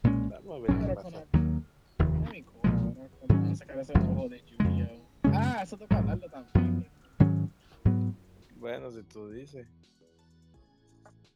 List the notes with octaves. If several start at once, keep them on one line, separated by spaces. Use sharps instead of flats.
B1 A#2 G#3 C#4
A#1 G#2 F#3 C#4
D#2 D#3 F#3 A#3
F1 D#2 D#3
B1 A#2 F3 G#3
G#2 D#3 F#3 C#4
F#1 F#2 F3 G#3
F2 C#3 G#3
F#2 C#3 G#3 C#4
A#1 G#2 F#3
F#2 F3 B3
G#2 D#3 F#3 C#4
G#2 F#3 B3